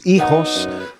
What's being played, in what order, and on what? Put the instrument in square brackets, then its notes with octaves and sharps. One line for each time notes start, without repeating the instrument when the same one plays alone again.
[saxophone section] F#3 B3 D#4 [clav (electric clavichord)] A#4 F#5
[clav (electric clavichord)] F#2
[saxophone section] B4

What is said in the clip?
hijos